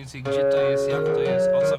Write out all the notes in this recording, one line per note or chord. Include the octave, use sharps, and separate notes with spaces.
C#3
F#4
D#3
E2
F#3
D#3